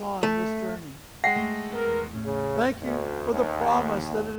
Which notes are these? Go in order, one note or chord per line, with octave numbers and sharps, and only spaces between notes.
A3
G#3 F#5 G5 A#6
A#4
C#3
D2
D#2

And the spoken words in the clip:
on this journey. Thank you for the promise that it